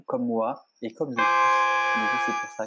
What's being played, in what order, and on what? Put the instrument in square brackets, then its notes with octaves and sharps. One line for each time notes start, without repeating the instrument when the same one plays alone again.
[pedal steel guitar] C5 [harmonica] G#5 D6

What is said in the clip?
comme moi et comme nous tous. Et du coup, c'est pour ça